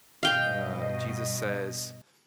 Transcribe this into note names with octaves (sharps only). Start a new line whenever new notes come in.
G2 B2 D#5 F5 G5